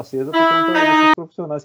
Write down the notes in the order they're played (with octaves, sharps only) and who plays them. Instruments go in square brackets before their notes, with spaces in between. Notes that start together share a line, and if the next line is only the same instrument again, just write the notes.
[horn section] E4
D#4